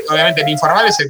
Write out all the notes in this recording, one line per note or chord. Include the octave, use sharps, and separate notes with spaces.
C#5
E5
F5
G5
G#5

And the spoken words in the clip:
obviamente el informal es el